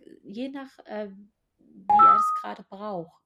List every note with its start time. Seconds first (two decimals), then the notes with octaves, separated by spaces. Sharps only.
1.90 G#5
1.99 E6
2.09 D#6